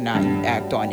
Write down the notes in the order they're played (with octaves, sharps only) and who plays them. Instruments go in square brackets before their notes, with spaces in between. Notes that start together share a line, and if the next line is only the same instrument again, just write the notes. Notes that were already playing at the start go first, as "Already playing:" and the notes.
Already playing: [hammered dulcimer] A2 G3
[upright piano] G2 [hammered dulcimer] B3
[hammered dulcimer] A2
G3